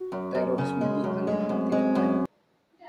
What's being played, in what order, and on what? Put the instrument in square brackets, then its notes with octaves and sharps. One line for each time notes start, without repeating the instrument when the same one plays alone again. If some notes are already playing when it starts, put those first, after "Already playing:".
Already playing: [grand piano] F#4
[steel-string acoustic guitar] F#2
F#2
C#3
G#3
F#2
[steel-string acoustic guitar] G#3 [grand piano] A3
[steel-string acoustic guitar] F#2 [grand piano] C4
[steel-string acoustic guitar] G#3 [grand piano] C4
[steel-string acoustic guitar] F#2